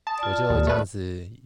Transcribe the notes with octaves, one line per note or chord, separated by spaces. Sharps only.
A5 D#6
F4 D5
D#2
A3 B4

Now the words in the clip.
我就这样子